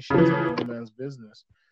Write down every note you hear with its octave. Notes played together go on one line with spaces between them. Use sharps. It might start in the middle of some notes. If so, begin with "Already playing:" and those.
C#3 E3 F3